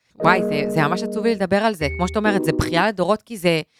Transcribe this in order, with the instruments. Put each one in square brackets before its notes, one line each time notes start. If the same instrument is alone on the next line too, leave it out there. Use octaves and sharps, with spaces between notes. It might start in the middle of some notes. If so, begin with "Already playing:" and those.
[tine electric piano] G3 A#3 D4 G#4 A#4 D#5
D#2 G4 C#7
B3 D#4 F#4 G4 B4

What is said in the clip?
וואי, זה, זה ממש עצוב לי לדבר על זה. כמו שאת אומרת, זה בכייה לדורות, כי זה,